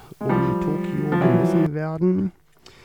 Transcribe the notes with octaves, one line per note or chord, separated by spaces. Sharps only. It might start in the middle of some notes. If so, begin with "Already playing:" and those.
G#3
F3 G3
F3
E3 F#3